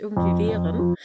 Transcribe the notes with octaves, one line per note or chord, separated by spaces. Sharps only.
F2
F2
F3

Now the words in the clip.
irgendwie wehren,